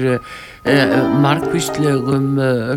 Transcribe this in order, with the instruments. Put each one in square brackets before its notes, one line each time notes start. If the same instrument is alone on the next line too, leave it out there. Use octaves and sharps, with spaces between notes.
[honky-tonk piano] D#6
[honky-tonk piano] G#3 D#5 [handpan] C#4 [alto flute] G4
[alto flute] E4 [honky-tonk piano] A#4 D5 G5
[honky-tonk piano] C#3 [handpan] G4 A4 F#5
[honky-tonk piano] D#5
[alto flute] G#4 [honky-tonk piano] D#6